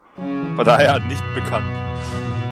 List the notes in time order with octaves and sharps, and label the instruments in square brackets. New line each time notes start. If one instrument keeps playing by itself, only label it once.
[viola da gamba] C#3 C#4 [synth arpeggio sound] F#3
[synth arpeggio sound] E3
[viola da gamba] B2 B3 [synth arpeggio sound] D#3
[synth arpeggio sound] G#2
F#2
F#2
F#2
F#2
F#2
E2
[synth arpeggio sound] F#2 [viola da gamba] B2 B3
[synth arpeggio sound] A2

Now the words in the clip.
Von daher nicht bekannt.